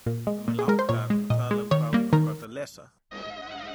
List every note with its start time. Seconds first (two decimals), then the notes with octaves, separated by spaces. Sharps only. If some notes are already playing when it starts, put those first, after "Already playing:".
0.06 A#2
0.27 G#3
0.48 A#2
0.59 G#4
0.68 G#3 A#4
0.79 C5
0.89 A#2 C#5
1.10 G#3
1.30 A#2 D#5
1.51 G#3
1.71 D#3 C#5
1.93 G3 A#3
2.13 D#3 A#4